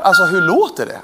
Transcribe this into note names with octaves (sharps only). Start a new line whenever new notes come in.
F6